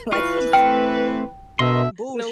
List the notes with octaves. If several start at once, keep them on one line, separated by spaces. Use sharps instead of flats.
E3 F4 B4 C#6 F6
A3 C4 G5 F6
B2 D3 A#4 D#5 E5 C6